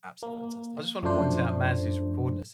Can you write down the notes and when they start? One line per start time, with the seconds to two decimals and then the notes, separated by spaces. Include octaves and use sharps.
0.23 A#3
1.03 F#2 F3 A3 D4 C5